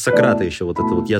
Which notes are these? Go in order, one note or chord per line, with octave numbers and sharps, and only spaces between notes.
B4
B2 A3 E4 D5
B2 A3 E4 B5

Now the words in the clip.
Сократа еще вот это вот «я